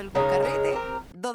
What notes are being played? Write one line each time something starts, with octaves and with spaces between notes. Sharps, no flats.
C#3 G#3 D#4 A#4
C#3 G#3 D#4 A#4
C4 G4 A#4